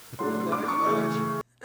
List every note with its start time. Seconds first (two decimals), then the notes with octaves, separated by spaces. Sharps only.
0.18 A2 F#3 A3 D4 C6
0.52 D6
0.68 C#6
0.86 C#3 E3 A3